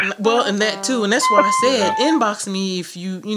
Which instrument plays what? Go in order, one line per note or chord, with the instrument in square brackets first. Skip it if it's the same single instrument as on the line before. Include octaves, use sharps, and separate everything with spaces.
[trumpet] C#4
G3
C6
A5